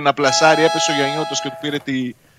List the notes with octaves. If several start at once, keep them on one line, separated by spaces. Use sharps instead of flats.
E5 G#5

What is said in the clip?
να πλασάρει. Έπεσε ο Γιαννιώτος και του πήρε τη,